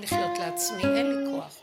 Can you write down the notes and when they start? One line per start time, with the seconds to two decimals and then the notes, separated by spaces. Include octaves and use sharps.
0.11 F4
0.83 C#4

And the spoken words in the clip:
לחיות לעצמי, אין לי כוח.